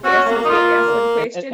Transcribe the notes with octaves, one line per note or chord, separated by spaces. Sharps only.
C#4 F#4
A#3
D#4
F4